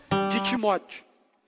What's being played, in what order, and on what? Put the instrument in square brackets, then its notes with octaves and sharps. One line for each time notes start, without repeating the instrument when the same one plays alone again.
[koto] G3